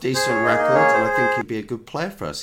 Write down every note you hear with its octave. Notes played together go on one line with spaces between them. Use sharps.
G#4 C5
C#4 C#5
A#3 D#4 D#5
D#4 D#5
C#4 G#4 C#5
C5
G#4
C5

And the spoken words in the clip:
decent record, and I think he'd be a good player for us.